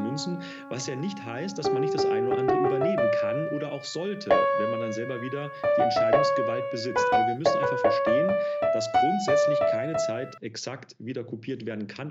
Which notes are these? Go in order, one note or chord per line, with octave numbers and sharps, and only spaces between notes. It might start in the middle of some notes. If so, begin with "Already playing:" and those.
Already playing: C#4
G4
G4
G4
F#4
G4
E5
D5
C#5
D5
F#5
E5
C#5
B4
F#5
C#5
B4
C#5
D5
D5
E5
F#5
D5
E5
E5